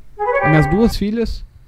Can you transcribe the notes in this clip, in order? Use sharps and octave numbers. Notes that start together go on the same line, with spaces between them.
G#4
B4
C#5
G4